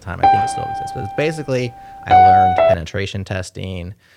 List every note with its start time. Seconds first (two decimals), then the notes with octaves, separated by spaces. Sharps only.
0.23 G5
2.11 F#5
2.58 E5